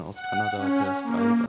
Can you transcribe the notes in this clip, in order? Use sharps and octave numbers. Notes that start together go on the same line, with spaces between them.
F#5
C#4
A#3